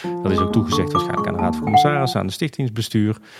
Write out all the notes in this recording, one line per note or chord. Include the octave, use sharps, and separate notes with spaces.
F3
G#3
D6
D#2
D3 C#6
F3 D6
G#3 C#6
D#2 A5
D3
G5
F#5
F3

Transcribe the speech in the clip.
Dat is ook toegezegd waarschijnlijk aan de Raad van Commissarissen, aan de stichtingsbestuur.